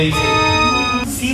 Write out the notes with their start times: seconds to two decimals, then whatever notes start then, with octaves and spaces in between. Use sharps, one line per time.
0.12 D#4 A4 D#6
0.73 B3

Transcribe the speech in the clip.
dice, sí